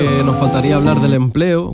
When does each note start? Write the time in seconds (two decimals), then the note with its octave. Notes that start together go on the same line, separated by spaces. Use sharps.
0.07 E2 D6
0.19 D6
0.26 C#3
0.33 F5
0.46 E3 G5
0.66 G3
0.85 A2 A#5